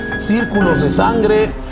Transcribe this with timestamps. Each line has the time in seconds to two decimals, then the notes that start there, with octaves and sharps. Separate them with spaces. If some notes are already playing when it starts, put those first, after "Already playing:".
Already playing: C#2 A#3 G#6
0.12 G#6
0.40 G#6
0.55 G#6
0.61 F2 D#3 F#3 C#4 F#6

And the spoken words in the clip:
círculos de sangre,